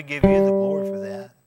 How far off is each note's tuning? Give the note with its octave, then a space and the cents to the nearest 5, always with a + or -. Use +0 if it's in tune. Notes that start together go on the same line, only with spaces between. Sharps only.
G3 +0